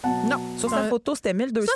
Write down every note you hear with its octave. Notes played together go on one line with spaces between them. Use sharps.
B2 F#3 B3 F#5 A5
C6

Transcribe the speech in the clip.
Non. Sur sa un- photo, c'était 1200.